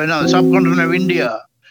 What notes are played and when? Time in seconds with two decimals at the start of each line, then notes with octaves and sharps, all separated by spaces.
0.21 E3 C4 F#4